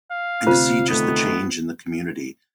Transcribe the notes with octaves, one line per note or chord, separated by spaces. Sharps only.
F5
D2 C3 F4 C5
D#3 A3 B3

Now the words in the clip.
and to see just the change in the community